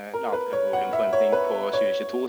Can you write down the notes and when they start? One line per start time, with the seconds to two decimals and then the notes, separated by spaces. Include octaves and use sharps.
0.14 A#4
0.33 B4
0.53 C#5
0.73 F#5
0.93 E5
1.13 C#5
1.32 B4
1.73 C#5